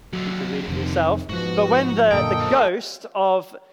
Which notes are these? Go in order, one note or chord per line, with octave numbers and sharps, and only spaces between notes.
D#2 D3 F#3
F2 C3 D#3
G#2 B2 F3 F#4 F#5
F#2 A#2 D3 A#3 A4 D#5 G5
F3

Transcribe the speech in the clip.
you can read it for yourself. But when the, the ghost of